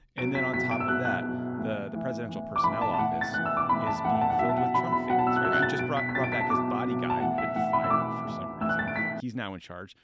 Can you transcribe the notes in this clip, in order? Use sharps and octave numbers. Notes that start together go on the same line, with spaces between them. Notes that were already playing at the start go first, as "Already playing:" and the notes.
B2 F#3 D7
B6
B2 F#3 B6
D7
E6
B2 F#3 F#6
F#6
B2 F#3
A2 E3
A2 E3
A2 E3
D6
A2 E3 B5
A5
A5
A2 E3 F#5
A6
A2 E3 F#6
E6
D6
A2 E3 B5
A5
A2 E3 F#5
F#5
A5
F#5
B2 F#3 E5
A5
F#5
B2 F#3 B5
B5
B2 F#3 F#5
A5
E6
F#6
B2 F#3 E6
F#6
A6
B2 F#3 D7
B6
B6
B2 F#3 A6
D7
B6
A5
B2 F#3 D6
B2 F#3
A5
A2 E3 F#5
E5
A2 E3 F#5
B5
E6
A2 E3 D6
A2 E3
A2 E3 E6 F#6
A6
D7
A2 E3 B6